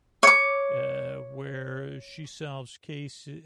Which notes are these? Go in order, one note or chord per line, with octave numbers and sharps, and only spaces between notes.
C#5 D6